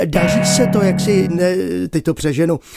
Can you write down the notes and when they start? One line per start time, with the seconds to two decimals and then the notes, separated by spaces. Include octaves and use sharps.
0.15 D2 B2 F#3 D#5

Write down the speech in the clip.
Daří se to, jak si, ne, teď to přeženu,